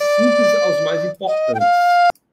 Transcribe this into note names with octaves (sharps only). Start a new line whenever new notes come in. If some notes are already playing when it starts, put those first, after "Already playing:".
Already playing: D5
D#5
G5
F5